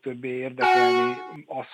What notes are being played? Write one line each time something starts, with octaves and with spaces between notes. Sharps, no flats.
F#4 F#5 G#5 F6